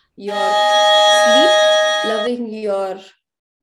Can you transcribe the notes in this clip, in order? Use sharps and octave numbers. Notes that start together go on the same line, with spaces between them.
D#5 G#5